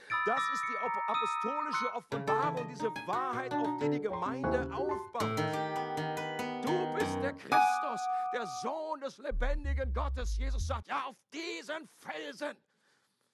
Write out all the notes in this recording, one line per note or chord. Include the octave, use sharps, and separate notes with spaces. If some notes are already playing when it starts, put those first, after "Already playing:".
B5 D#6 E6 A6 D7
D6 E6 A#6
C#7
A#5
D#6 E6 D#7
C6 E6 F#6 C#7
C#3
A4
E3
D#5
D#4
G#5
F#4
B2
D4
D#4
D3
C#5 G5 A#5 C6
C3
D#2 E4 C5 G#5 C#6 F#6
C#3
F#4 G4
A5 C6
A2
D#3
G4
B3
D#3
B4
B3
D#3
F#2
F#5 G#5 D6 D#6
D1
C#2
C2
G#1
E2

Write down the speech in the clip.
Das ist die apostolische Offenbarung, diese Wahrheit, auf die die Gemeinde aufbaut. Du bist der Christus, der Sohn des lebendigen Gottes. Jesus sagt, ja, auf diesen Felsen